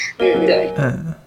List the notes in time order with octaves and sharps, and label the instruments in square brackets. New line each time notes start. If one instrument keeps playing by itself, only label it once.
[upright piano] A#3 [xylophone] A#4 D#5 G#5
[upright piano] F#3